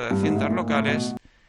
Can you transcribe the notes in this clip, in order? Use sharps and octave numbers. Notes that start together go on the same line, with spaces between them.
G2
G#2
A2
A#2
A2
B2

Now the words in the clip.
de Haciendas Locales,